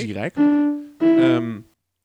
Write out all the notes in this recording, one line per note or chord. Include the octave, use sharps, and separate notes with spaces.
D4
E4